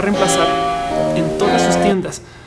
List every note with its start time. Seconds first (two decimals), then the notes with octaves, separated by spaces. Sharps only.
0.13 E3 F#3 A#3 C#4 G4
0.91 D#2 D#4
1.41 F2 A#2 F3 B3 F#5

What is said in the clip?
a reemplazar en todas sus tiendas